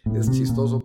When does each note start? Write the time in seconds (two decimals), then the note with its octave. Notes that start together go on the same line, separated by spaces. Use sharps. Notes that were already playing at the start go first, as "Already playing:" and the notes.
0.06 A2
0.27 C3
0.49 A#2